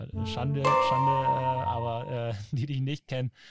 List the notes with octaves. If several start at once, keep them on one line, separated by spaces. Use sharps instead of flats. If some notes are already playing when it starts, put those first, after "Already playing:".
F#2 A3
C5 D5 A#5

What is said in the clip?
Schande, Schande, äh, aber die dich nicht kennen,